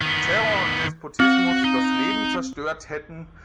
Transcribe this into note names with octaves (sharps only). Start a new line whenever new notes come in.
D#3 B3
C4 F#4 F#5
D#4